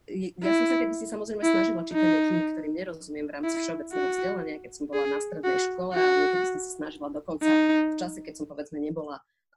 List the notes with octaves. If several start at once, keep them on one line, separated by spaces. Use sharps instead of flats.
E4
E4
D#4
E4
F#4
G#4
F#4
F#4
D#4